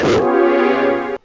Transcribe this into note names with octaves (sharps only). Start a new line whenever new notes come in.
B3 C#4 F4 G4 G#4 C#5